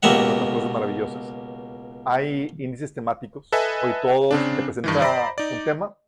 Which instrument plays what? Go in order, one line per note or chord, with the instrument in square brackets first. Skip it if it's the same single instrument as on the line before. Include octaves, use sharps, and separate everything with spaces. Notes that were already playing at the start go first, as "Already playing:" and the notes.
[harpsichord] C#2 B2 A#3 G4 E5 F#5
[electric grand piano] A4 B4 D#5 E5 G#5
C#3 C4 D4
G2 D#3 E3
C5 D5 A#5 B5 A#6
D#4 D5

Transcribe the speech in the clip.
encuentras cosas maravillosas. Hay índices temáticos, hoy todos te presenta un tema